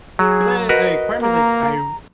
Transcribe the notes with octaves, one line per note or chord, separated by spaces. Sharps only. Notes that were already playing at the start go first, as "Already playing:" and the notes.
F#3 G#4
F#4 A#4 B4 D#5
A#3 A#5